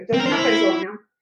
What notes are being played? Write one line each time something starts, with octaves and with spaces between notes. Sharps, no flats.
C4
A#4
C5
E4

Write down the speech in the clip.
Entonces, una persona